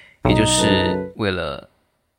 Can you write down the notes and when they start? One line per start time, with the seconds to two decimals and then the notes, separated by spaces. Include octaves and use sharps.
0.25 B1 D#4
0.58 F#2 C#3 A4 B4